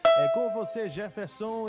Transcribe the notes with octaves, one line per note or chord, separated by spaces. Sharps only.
E5